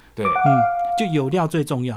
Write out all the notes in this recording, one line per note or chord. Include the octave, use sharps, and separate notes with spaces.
D6
F#5
F5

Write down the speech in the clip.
对，嗯，就有料最重要。